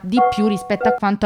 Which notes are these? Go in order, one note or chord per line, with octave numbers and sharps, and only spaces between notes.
B4 F#5 C#6
B4 F#5